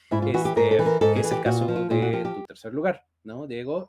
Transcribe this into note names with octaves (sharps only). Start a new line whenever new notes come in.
G#2 E4
F4
E3 F#4
G4
G#2 A#4
A4
E3
A#4
G#2 A4
G#4
E3
G4
A#2 F#4
F4
F3
F4
A#2 F4
F#4
F3 G4
G4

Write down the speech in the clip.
Este, que es el caso de tu tercer lugar, ¿no, Diego?